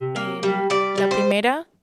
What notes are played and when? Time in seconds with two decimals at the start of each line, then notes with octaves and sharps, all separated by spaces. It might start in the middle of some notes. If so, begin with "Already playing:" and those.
Already playing: C3
0.16 A#3
0.43 G3
0.70 G3 D5
0.98 G3
1.11 C5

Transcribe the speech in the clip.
Em, la primera